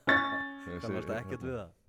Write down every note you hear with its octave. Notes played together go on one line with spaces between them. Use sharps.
C#4 A6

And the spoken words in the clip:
Kannast ekkert við það?